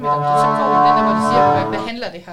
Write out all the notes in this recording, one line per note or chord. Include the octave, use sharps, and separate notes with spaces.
D3
D3
A3
D3
A3
A3
D3
D3
G3
A2
A2